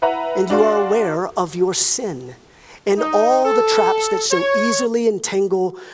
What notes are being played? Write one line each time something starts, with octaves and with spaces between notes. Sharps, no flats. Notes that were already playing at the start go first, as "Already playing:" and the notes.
E4 B4 E5 F#5 A#5
D4 F#4 D5 F5 C6
D#4
A4
C#5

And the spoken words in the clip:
and you are aware of your sin and all the traps that so easily entangle